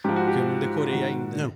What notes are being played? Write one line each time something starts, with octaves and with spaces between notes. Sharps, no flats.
G#2 F3 G4
F#4
G4
G#2 D#3 F#4